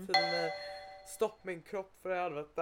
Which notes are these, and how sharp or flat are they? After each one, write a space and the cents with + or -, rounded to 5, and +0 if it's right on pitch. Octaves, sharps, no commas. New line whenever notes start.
D5 -15 G5 -45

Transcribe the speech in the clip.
betyder nej. Stopp min kropp för helvete.